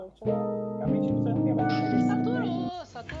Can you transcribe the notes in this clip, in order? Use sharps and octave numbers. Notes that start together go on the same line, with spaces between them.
B2 G#3 A4 A#4 D#5
D3 G3 C4 D4
A#2
D#4
A4 D5 F#5
F3 B3